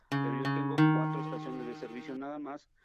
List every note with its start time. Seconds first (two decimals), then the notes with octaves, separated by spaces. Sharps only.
0.12 C#3
0.45 C#3
0.78 D#3